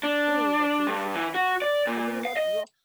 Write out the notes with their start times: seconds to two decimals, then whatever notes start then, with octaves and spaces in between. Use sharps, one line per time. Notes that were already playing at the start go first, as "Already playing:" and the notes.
0.03 D4
0.87 G2
1.15 E3
1.34 F#4
1.62 D5
1.87 A#2
2.25 F5
2.37 D#5